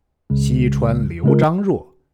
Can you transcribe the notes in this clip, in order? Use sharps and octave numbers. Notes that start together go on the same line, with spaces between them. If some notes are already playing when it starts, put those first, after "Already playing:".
C#2 C#3 G#3
C#3 G#3 F4 A#4